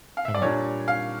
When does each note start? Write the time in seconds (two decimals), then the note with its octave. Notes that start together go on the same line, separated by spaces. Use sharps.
0.17 F5
0.25 E5
0.34 D5
0.42 A#2 G3 D4 C#5
0.88 F5